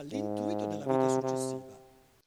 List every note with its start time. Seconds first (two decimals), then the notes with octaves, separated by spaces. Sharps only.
0.12 G#2
0.86 C3
1.23 C3